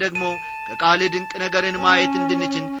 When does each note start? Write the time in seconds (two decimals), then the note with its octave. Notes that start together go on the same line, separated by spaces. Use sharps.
0.15 A5 D#7
1.77 C#4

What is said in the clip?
ደግሞ ከቃልህ ድንቅ ነገርን ማየት እንድንችል